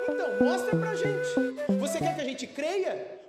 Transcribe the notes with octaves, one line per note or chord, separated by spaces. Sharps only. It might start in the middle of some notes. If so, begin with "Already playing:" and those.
Already playing: B4
D4
B3
E3
D3
C4
D5
G3 C5
E5
D3 F#5